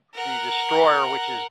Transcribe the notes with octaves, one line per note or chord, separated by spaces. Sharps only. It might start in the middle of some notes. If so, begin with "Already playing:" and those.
A#4 F#5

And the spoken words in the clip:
the destroyer, which is